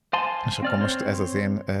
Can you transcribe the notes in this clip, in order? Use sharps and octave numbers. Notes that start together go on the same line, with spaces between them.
C5 F5 G#5 A5 C6
C4 D5 F6
C4 C5 C#5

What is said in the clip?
és akkor most ez az én